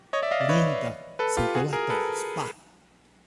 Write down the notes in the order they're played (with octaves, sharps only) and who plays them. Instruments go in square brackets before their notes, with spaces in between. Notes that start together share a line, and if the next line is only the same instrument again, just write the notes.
[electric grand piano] C#5 D#5
D5 E5
D#5 F5
D5 E5
B4 C#5
A4 B4
F4 G4
F#4 G#4
G#4 A#4
A4 B4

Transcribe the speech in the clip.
linda, sentou lá atrás. Pá